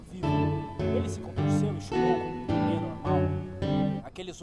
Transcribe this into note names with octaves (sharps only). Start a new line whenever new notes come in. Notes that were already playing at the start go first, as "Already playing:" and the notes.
F#2 D3 A3 E4 A4
F#2 F#3 A3
G2 D3 G3
E3 B3 F#4 A4
A2 E3 G3 D4 G4
F#2 D3 F#3
D3 G3 C4